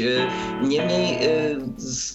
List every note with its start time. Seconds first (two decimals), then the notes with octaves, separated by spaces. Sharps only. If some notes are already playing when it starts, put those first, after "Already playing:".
0.17 A2 F#3 A4
0.78 B2 A3 D#5